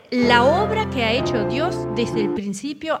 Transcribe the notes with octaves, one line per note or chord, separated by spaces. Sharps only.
G4
F2 C3 G3 A4
A#4
D5
F5
D#5
D5
D5
D2 C3 F3 D#5
C5
A4
D3 F3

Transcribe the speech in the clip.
la obra que ha hecho Dios desde el principio